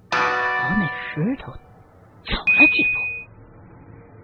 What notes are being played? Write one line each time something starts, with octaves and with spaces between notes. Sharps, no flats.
B2 B3 F#4 D5
D#7